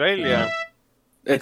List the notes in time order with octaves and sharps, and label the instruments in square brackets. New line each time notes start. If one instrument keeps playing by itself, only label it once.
[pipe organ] F#2 E3 G#3 E5